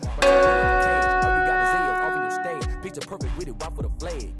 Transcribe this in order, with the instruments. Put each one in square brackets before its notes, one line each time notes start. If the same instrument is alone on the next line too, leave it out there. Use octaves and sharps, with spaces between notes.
[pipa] B3 C#4 [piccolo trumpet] F#4